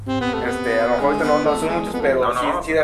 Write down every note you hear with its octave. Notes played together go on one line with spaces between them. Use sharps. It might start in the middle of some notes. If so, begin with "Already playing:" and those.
C3 C4
B3
A3
B3
D3 G#3
B3
D3
A3
F2
E2
G#3
F2 B3
A3